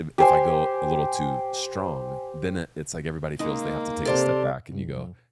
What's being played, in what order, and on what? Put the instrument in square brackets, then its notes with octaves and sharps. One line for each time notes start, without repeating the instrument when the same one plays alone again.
[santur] G4 C5 G#5
[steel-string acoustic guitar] C#3 G#3 [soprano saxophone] A#3 [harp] D#4
[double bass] C3 [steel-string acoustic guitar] G4 C5 A5 [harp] A4 D5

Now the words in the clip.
if, I go a little too strong, then it's like everybody feels they have to take a step back, and you go,